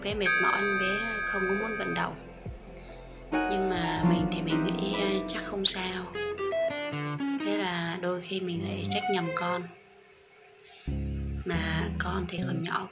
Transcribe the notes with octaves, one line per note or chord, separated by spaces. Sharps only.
D#6 G6 G#6 C#7 D7
D#4 F#4 A#4 C#5 F#5 G#5
F4 A5 A#5
F3 F#3 A#3 B3 D4 F4
C4 D#4 E4 G4 A#4 B4
E5 B5 D6
G#4
G4
E5
D4
D3
C#4
D#4
G2
F#5
C5
C#2 G#2
D#2 E3 F3 G3
C3 F#3